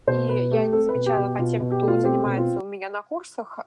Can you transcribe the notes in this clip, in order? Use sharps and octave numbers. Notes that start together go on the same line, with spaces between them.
B2 C5
B2 B4
A3 G4
C4 A4
B4
B2
G4
B2
G4
B2 F4
B2
G4
A3
F4
C4 G4
B2
F4